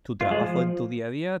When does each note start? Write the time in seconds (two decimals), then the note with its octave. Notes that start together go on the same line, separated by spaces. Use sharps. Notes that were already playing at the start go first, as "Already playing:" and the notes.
0.21 F4
0.31 G#3
0.41 F3